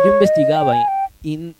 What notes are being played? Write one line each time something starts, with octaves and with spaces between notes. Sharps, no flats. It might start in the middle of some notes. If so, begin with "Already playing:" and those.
Already playing: C#5
D#5
G5
G#5
G5